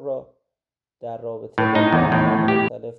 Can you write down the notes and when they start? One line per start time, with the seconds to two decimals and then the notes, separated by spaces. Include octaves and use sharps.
1.58 A2
1.75 D#4
1.93 E2
2.12 A2
2.48 G4